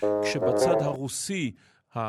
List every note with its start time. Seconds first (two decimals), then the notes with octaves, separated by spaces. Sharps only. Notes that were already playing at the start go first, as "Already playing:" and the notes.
0.02 G#2
0.41 F#2
0.51 G#2
0.61 C3
0.71 A2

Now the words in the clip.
כשבצד הרוסי